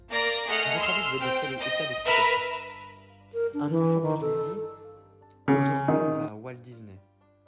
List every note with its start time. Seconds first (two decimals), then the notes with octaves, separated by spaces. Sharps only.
0.10 A#3 A#4 D5 A#6
0.46 A3 G#4 D#5 F#5 F6
0.79 C6 E6 F6
1.20 C4 G5
1.59 D#5
2.06 A#4 B4 E5 B5 E6 F6
3.34 A#4
3.54 D4
3.70 E3
4.03 D#3
4.21 A4
5.48 C#3
5.88 D#3